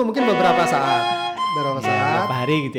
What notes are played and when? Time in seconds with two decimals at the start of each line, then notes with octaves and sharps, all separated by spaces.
0.17 B3 F#4
0.83 F4 G#5
1.38 C6
1.83 F#4
2.17 C6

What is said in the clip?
mungkin beberapa saat. Beberapa Ya, saat. berapa hari gitu